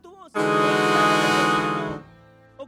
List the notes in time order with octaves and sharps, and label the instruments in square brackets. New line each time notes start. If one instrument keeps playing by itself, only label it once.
[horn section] D3 E3 G#3 D#4 F#4 G#4